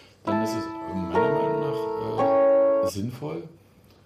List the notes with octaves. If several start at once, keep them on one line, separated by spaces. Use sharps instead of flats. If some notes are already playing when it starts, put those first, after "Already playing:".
E4 A5
A3 A#4 A#5
C#4 C#5 G5